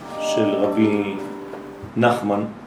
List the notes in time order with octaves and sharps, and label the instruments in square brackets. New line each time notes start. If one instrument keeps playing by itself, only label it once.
[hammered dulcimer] D3 G3 A#3 D#4 G4
A4
A4
A4
A#4
B4